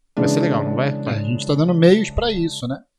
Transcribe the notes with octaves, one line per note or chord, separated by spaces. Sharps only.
C#3 E3 G#3 D4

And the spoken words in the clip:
Vai ser legal, não vai? vai. É, a gente está dando meios para isso, né?